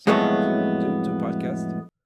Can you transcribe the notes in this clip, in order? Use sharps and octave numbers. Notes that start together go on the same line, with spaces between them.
F2 A2 F#3 G#3 A3 B3